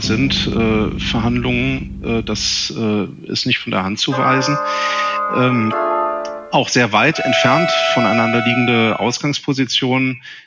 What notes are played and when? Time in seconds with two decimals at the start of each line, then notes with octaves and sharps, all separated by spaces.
0.04 G1 C2 F2 C3
4.12 G#3 D4 G#4 C5
5.42 G#4
5.71 A3 D4 F4
7.15 E5 F#5 E6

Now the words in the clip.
sind äh, Verhandlungen. Äh, das äh, ist nicht von der Hand zu weisen. Ähm, auch sehr weit entfernt voneinander liegende Ausgangspositionen